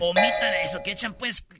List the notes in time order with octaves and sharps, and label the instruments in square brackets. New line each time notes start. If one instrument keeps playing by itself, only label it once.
[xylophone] C#5 D#5 F5 G#5